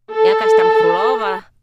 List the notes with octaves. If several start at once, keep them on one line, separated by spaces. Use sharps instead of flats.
A4